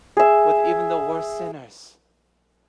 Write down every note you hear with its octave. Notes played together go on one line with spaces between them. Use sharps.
G#4 E5